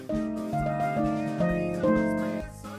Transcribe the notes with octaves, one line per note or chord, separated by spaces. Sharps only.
A3 D#4 D#5
D3 F5
D#5
F5
A3 D#4 D5
F3 D#5
A3 D#4 C5